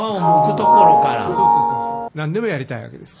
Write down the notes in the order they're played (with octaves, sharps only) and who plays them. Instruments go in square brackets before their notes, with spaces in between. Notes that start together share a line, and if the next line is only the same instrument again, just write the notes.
[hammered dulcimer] F#3 G#3 F5
G#2 D#3 A#3
G2 C#3 G#3 F4
C#4 A#4
F5